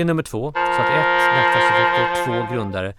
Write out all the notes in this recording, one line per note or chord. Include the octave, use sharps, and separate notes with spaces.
F3 A#4